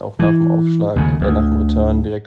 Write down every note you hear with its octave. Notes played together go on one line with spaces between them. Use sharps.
E3
D#2 C#3
D2